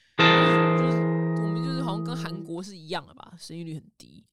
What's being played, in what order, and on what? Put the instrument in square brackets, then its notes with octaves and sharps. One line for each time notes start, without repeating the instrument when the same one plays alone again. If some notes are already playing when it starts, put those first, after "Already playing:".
[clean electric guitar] E3 G#4 A#4 C5 A5